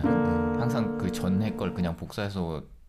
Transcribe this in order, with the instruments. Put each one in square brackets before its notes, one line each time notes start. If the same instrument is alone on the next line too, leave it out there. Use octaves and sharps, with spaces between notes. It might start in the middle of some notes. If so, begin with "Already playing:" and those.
[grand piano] D3 A#3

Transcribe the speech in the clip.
그죠? 예. 항상 그 전해 걸 그냥 복사해서